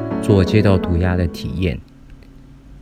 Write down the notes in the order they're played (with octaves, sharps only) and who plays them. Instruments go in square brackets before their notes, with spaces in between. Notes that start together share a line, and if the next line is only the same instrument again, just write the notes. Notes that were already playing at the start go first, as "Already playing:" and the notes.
Already playing: [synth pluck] A2 [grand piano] C#4 D4 E4 F#4
[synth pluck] F#3 [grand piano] A3 C#4
[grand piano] G#3 B3
[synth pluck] F#3 [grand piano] G#3
[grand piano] B3
A3
[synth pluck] G#3